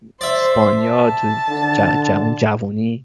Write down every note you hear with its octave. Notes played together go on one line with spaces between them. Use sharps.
C5 D5 E5
A5
D3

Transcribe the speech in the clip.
اسپانیا تو جوان جوانی.